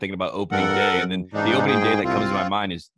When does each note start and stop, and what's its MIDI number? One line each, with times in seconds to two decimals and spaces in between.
0.52 0.78 43
0.52 1.04 69
0.52 1.04 70
0.52 1.04 78
0.94 1.23 42
1.33 1.99 44
1.33 1.65 52
1.33 1.65 62
1.33 1.65 63
1.67 2.00 68
1.67 2.00 79
2.04 2.38 36
2.04 2.47 60
2.04 2.47 65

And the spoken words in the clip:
thinking about opening day, and then the opening day that comes to my mind is